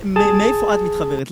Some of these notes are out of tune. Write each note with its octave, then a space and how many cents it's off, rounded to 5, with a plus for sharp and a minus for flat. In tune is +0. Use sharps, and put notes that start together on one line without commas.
G#4 +5 A5 +5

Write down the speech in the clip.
מאיפה את מתחברת